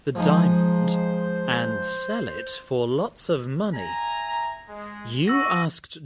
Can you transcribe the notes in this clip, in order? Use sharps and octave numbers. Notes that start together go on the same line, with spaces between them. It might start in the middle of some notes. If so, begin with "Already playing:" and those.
F3 G#3 D#4 C5
E5 G#5 A#5
G#3
B3 F#4 C#6 E6 A#6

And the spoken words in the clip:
the diamond and sell it for lots of money. You asked